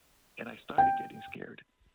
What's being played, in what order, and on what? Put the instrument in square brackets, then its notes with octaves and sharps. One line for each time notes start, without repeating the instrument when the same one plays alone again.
[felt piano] G5